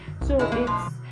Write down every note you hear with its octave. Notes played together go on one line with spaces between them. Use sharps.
C2
D3 G#3 E4
E3 A#3
F3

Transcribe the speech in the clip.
so it's